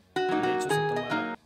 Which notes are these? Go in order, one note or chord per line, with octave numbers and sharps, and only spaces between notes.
F#4
F#3 A#3 D#4
F#4
D#3 G#4
D#5
F#3 A#3 D#4